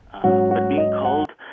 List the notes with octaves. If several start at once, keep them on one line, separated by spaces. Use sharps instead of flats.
G#2 F#3 C#4 F#4
F#4
D#5
F#5